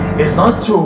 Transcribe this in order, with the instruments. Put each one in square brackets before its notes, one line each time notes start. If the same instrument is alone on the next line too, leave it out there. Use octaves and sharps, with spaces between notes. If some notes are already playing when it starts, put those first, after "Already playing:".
Already playing: [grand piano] G1 F2 D3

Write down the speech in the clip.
is not through